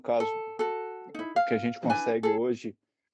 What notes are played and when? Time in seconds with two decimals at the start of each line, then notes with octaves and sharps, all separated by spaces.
0.20 A4
0.59 F#4 A4
1.14 D#4 E4
1.36 F5
1.89 D4 E4 B4 G#5
2.23 G#4 A4